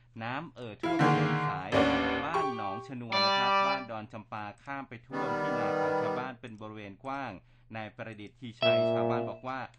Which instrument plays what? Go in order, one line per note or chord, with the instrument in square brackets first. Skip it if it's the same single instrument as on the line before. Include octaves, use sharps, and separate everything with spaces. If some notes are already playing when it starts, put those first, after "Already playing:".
[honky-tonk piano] E4 F5
D3 D#3 A#3 G#4
A1 D#2 A#3 C#4 D4 F#5
G4 C#6
[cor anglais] G3 [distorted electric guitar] D5
[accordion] D#3 G3 B3
[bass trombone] A#2 [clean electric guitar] E5